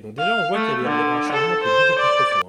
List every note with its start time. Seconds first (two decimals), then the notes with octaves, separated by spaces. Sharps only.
0.18 F5
0.54 A3
0.84 D3
1.33 A4
1.64 C5
1.99 D5